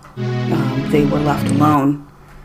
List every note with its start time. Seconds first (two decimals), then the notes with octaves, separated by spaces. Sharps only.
0.15 B2 G#3 F#4
0.44 B2 G#3 E4
0.75 E2 C#3 G#3 E4
1.04 E2 C#3 G#3 E4
1.34 A2 F#3 A3 C#4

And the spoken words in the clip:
um, they were left alone